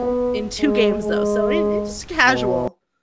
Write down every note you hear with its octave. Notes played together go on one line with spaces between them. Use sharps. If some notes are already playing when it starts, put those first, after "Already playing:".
Already playing: B3
G#3
G#3
B2